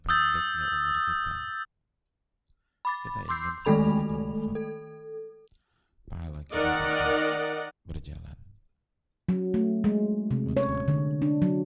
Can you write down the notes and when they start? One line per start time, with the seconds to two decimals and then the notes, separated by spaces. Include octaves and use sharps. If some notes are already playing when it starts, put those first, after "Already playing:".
0.09 D#6 E6 G6 A6
2.85 B5 D6 A6
3.29 C6 D6 E6 G6 C7
3.65 D#3 G#3 A3 A4 B5 F7
4.55 A4
6.52 D#3 A#4 D5 D#5 F#5
9.29 F#3
9.54 A3
9.84 G#3
10.31 C3
10.57 C#5
10.88 D3
11.22 D4
11.42 F#3